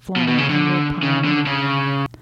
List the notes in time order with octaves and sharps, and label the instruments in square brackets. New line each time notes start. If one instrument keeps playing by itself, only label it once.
[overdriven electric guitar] B2
B2
C#3
D3
C#3
D3
C#3